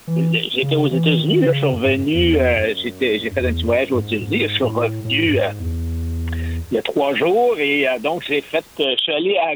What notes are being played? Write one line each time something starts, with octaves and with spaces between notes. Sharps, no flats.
E3
C#3
E3
D#3
C#3
F#2
G#2
F#2
E2
F#2
E2
F#2
G#2
G#2
A2
A2
F#2
G#2
E2